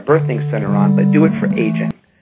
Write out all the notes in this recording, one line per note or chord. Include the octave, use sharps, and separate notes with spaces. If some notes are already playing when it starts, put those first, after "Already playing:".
D3
D3 G3
A3
G3
E3 A3